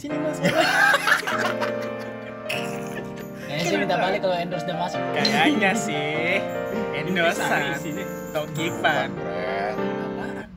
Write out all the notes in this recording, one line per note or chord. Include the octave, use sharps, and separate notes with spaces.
D3 F3 C4 C5 D#5
A#2 A3 C4 D#5
D5
C5
A#4 D5
D#5
C3 D#3 G3 A#3 D5 F5
C5
D5
D#5
D#3 A#3 D4 D5 F5
D5 F5
D#5 G5
C3 F3 C4 D5 F5
A#4
A4
G4
A4
D5 F5
D#5 G5
A#2 F3 C4 D5 F5
C5 D#5
D#5
A#4 D5
G4 A#4
D#3 A#3 D4 A4 C5
A4 C5
A#2 F3 A#3 D4
G4 A#4
C5
G4 A#4
C3 G3 D4 A4 C5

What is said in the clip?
sini Mas. Kayaknya sih minta balik kalau endorse udah masuk. Kayaknya sih. Isinya. Bukan, Tokipan. friend. Hmm. Apaan?